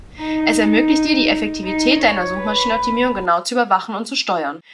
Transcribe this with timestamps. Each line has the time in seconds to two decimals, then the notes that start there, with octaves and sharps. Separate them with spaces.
0.18 D#4
0.55 D#4
1.63 D#4
1.99 C#5
2.37 B4